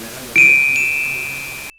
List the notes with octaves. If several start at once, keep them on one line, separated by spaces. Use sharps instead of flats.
D7 D#7